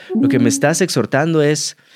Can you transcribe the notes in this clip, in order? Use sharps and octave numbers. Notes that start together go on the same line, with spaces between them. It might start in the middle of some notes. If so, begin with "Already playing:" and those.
F#4
A3
C#4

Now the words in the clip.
Lo que me estás exhortando es,